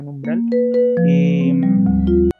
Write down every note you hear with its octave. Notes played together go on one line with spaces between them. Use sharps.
A#3
B4
B4
F3
C4
G3
D2
F4